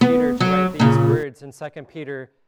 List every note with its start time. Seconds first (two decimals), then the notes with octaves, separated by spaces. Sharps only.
0.01 B3
0.40 F#3
0.79 A#2 C#3